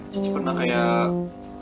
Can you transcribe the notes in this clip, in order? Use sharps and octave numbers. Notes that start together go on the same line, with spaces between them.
G3
F3
F3